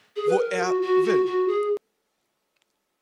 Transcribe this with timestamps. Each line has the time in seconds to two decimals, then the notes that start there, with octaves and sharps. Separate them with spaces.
0.16 G#4
0.29 B4
0.38 A#4
0.59 F#4
0.82 F#4
1.04 F#4
1.26 F#4
1.48 G#4